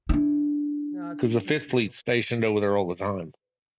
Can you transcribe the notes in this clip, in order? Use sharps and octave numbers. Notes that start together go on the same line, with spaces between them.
D4 E4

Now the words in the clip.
No, Because the fifth fleet's stationed over there all the time.